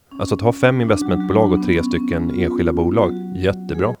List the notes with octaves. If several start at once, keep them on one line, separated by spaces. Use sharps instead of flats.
C#4
D4
F#3 F#4
F#3 F#4
D4
B3
C#4
B3
C#4
F4
F#3 F#4
G#3 G#4